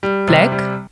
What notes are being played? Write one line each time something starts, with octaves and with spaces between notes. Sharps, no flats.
G3
C3
G3